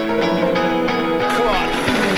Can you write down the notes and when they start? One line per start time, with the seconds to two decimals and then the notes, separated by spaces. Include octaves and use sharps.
0.09 A#4
0.17 F#1 F#2 D3 F3 B4
0.41 A#4 C5
0.65 B4
0.85 B4
0.89 A#4
1.05 A#4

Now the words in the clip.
Come on.